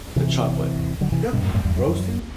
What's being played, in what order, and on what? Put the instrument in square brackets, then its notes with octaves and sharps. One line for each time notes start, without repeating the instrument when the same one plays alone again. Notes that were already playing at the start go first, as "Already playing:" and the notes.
[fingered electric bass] C3 E3
D3 F#3
C3 E3
G2 B2
F#2 A2
F#2 A2
E2 G2
F#2
F#2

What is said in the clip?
the chocolate? Yeah. Roasting,